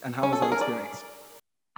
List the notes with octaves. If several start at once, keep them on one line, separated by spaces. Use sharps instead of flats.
C#4
A4
G#4
A#4
D5